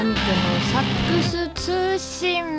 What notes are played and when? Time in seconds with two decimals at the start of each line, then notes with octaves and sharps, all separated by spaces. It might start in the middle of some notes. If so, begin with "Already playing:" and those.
0.16 C2 G#2